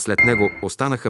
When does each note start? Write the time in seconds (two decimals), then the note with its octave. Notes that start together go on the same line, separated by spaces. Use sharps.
0.18 C7